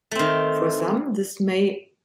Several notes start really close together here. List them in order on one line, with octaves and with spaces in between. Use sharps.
A3 C4 D#3